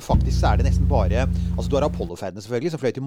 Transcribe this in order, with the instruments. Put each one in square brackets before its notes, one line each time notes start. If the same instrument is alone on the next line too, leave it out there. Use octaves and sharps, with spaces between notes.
[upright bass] B1 F2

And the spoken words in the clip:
Og faktisk så er det nesten bare Altså du har Apollo-ferdene, selvfølgelig, som fløy til